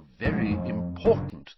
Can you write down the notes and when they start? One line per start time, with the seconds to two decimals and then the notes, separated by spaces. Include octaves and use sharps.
0.25 A1 F2 G#3
0.51 F2
1.05 F#1 G2 A#2 D3